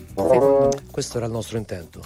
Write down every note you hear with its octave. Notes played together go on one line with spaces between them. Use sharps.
G2
E2
C3
B2
C#3